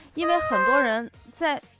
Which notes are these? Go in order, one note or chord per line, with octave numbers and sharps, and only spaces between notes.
D#5
C5